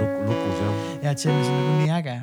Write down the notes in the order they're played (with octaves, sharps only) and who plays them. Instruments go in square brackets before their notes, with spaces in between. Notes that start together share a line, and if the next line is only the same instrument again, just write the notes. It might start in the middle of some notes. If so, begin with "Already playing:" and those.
Already playing: [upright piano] C#4
[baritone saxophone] E3
[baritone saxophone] F#3 [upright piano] B3